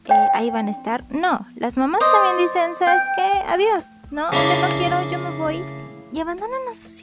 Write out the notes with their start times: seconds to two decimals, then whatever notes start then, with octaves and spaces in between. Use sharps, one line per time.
0.09 C#5 G5
2.00 C5 D5 D#5
2.87 G5
4.32 C#3 A#3 D4 E4